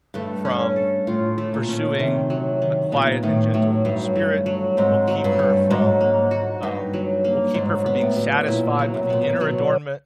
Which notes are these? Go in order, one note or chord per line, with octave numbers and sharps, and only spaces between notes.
G2 A3
C#4
A4
A2 F4
A3
A#2
C#4
C3 D#3
F#3
D#3
A#2 B3
A2 D#3
A2 F#3
G2 F#3
A3
F#3
G#2 C4
F#3
G2
A3
G#2 F#3
A#3
F#4
G2 D#4
F#3
A#3
G#2 F#3
B3
A2
F#3
A#2 E4
F#3
C3
B2
A#2 B3
B2
B2 F#3